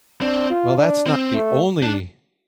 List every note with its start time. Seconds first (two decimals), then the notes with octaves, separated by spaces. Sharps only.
0.21 C4 D4
0.50 F4
0.78 D4
1.07 C4
1.34 A3
1.82 D4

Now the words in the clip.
Well, that's not the only